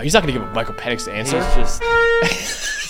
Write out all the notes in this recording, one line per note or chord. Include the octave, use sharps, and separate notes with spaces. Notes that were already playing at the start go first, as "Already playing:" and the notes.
B2 F#3 A3 A4
G2 D3 G3 A#3
A#4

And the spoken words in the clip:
He's not going to give Michael Penix the answer. He's just.